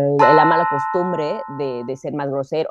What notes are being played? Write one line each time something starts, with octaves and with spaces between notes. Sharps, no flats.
A5 A#5 C6 E6 F#6 A#6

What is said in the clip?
la mala costumbre de, de, ser más grosero.